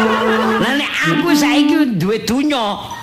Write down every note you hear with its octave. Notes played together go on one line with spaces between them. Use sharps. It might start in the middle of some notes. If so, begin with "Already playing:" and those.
Already playing: A3
E3
D4
D4